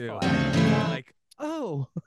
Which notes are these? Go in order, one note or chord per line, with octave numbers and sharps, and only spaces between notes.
D2 C#3 E3 A3 C4
C#3 E3 A3 C4 E4